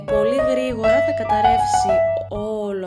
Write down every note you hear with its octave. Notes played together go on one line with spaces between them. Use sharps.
C#5
D#5
E5
G#5
F#5
G#5
F#5
E5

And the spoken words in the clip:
πολύ γρήγορα θα καταρρεύσει όλο